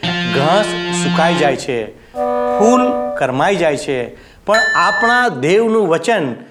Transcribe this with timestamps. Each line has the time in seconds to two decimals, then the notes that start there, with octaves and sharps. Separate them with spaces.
0.04 F3 F4
2.16 B3 D5
4.54 A6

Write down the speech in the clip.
ઘાસ સુકાઈ જાય છે, ફૂલ કરમાઈ જાય છે, પણ આપણા દેવનું વચન